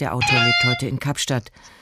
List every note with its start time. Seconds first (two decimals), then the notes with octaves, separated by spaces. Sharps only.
0.22 G#5
0.29 G#4
0.36 F5